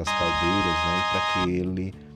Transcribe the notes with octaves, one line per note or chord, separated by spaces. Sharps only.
D#5 G#5 A#5 C6 D#6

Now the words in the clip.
as caldeiras né, e para que ele